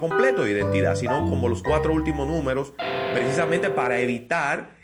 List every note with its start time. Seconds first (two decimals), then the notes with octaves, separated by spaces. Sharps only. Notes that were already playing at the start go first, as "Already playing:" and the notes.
0.10 G4 G5 B5 D#6 F#6
0.60 G2 D3 B4 D5
1.06 D#5 F5 A5
1.19 F#2 E4
1.64 C#2 A#4 G5 B5 A#6
2.79 G4 B4 C5 E5 F5